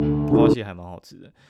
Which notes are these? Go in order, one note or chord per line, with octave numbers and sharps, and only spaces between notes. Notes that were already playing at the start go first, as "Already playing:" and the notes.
Already playing: D2
D3 A3 E4